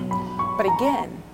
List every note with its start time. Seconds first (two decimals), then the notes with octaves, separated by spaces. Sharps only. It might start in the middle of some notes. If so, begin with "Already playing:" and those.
Already playing: B2 F#3
0.11 B5
0.39 C#6
0.68 A#5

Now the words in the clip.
But again,